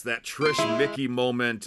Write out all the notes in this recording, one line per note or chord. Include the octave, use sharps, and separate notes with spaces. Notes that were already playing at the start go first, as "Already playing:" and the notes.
G5 C6
G#3 E4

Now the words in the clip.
That Trish Mickie moment.